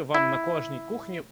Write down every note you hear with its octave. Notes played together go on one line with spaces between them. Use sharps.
E4